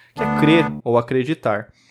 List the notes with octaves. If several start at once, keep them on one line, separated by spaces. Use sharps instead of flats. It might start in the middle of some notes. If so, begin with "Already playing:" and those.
D2 B3 D4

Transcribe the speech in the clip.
que é crer ou acreditar.